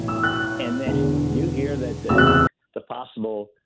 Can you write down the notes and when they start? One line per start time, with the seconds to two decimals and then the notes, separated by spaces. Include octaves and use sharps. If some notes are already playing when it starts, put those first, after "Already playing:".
Already playing: B1 A2 E3
0.08 E6
0.24 F#6
0.85 E1 E2 D3
2.09 F#1 E2 C3 F#3 E6
2.18 F#6
2.27 E6